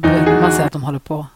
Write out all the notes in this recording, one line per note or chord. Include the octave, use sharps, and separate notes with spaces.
E2 D#3 D#4
F#4
G#4
F#4
F#4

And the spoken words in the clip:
Du vet, man ser att de håller på.